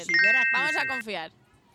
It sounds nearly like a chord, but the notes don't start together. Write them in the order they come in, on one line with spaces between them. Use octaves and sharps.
C7 A#6 G6 E7